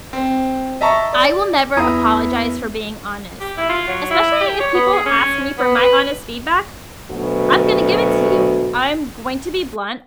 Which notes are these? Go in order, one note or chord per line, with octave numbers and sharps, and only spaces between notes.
C4
D#5 E5 A5 A#5 C#6
D5
E2 E4 A#5 D#6
G4
E4
F4
F#3
E4
G4
C#5
B3
G#4
C#4
B3
B4
D2 B2 F#3 F#4